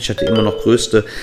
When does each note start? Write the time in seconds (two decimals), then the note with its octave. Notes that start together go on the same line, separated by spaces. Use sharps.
0.18 C#5
0.27 A#4
0.36 A4